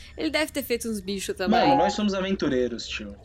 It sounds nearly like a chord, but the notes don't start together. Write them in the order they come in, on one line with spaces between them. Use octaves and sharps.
F#5 B4 C5 A#5 G#5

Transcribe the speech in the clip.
ele deve ter feito uns bichos também. Mano, nós somos aventureiros, tio.